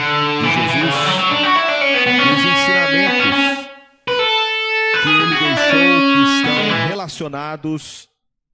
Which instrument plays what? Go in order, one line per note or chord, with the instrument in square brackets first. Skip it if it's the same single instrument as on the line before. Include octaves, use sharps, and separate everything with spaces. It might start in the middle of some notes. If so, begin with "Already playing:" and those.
Already playing: [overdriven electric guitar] D3
E3
E3
E3
C#3
D3
F#3
F#3
D4
F#4
E4
D4
C#4
B3
B3
C#4
C#4
B3
C#4
C#4
B4
A4
B4
G#4
G#4
F#4
E4
D4
C#4
B3
G#3
E3